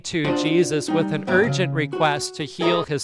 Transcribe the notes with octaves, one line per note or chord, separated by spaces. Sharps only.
D4 F4 F#4 C5 D5 D#5
G3 D#4
G2 B2 D5 E5 A#5
C#3
F#4
G#4 A4 D#5 E5 F#5 A#5